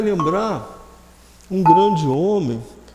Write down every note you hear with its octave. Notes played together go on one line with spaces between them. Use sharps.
C#6
A5